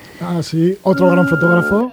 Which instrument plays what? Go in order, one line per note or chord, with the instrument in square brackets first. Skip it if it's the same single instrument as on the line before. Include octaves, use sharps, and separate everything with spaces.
[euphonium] C#4 [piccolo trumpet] F6
[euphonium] D2